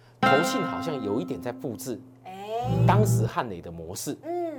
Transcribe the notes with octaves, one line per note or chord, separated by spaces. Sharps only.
C4 F5
B1 A#2 E3 G3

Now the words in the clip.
投信，好像有一点在复制，哎，当时汉磊的模式，嗯。